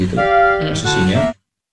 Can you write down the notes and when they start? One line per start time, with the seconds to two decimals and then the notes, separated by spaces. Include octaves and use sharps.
0.17 G4 D5 F5
0.85 A2 D3 F#4 F#5 A5
1.14 A#3 B3 E5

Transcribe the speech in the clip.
gitu Hmm. posisinya